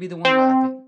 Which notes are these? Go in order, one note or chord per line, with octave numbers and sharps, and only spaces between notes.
C4